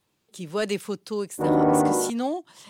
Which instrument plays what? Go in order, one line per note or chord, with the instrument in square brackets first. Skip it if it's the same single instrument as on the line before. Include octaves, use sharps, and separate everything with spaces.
[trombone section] G#1 D#2 D#3 D4 F#4 B4